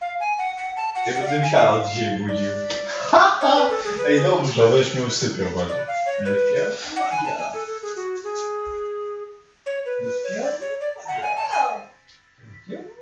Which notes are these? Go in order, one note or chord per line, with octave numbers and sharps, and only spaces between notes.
F5
G#5
F#5
F#5
A5
F#5
F#5
D5
F5
G#5
F5
D5
C#5
B4
A4
G#4
B4
G#4
D5
F5
C#5
B4
F#5
G#5
A5
G#5
A4
A4
G#4
F#4
G#4
C#5
B4
B4
C#5
D5
C#5
D5
F#5
G#5
A5
G#5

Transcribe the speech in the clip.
Ja bym siara dzisiaj budził. Haha! Ej, dobrze. To weź mnie usypiał bardziej. Elfia magia. Elfia magia. Elfia